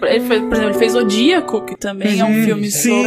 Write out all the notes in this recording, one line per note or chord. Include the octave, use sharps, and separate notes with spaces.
B3
A4
D5
F#4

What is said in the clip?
Ele por exemplo, ele fez Zodíaco, que também é um Uhum, sim.